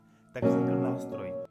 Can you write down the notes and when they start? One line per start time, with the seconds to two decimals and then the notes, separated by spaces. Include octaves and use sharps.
0.42 B2 F#3 A#3 C#4
1.12 C#5